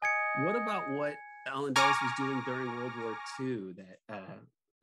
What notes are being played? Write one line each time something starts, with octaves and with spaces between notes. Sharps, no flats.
D#5 G#5 G#6 C#7
G#5 A#5 C#6 D6 F6 A#6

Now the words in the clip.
What about what Allen Dulles was doing during World War II that uh,